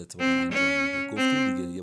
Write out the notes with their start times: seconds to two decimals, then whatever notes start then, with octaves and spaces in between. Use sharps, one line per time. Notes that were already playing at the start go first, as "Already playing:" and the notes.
0.20 C4
0.52 C#4
1.17 C4